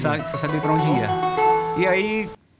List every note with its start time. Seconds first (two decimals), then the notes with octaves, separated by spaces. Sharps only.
0.19 E3 E5
0.34 C#5
0.48 E2 B4
0.63 A4
0.78 E3 F#4
0.94 F#4
1.08 E2 F#4
1.23 F#4
1.37 E3 A4